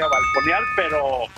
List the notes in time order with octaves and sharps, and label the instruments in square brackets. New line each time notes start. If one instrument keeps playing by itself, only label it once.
[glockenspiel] D#6
C#7
E7
A6
D#7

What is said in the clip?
a balconear, pero